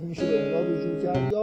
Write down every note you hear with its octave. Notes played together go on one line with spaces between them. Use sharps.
D#3 G#3 C#4
C3